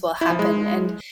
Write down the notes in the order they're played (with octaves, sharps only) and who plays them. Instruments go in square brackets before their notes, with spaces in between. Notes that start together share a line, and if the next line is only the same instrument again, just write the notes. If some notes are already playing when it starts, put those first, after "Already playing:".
[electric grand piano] E4
F3
G#3